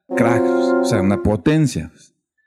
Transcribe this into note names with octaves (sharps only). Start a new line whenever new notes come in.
F#3 C4 F4